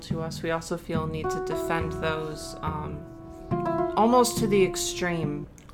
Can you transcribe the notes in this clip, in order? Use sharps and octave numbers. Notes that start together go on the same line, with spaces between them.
F2 D3 G3 A#3
F2 D3 G3 A#3
F#4
E4
E2 C#3 F#3
E2 C#3 F#3
C#3 E3 G3 A#3 F4
E4
F4
C#3 E3 G3 A#3
D3 G3 A#3 D4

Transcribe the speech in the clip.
to us, we also feel a need to defend those um, almost to the extreme.